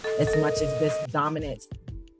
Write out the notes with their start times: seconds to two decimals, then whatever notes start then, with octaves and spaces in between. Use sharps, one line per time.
0.04 A4 D#5
0.27 A4
0.33 A#4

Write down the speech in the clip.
as much of this dominant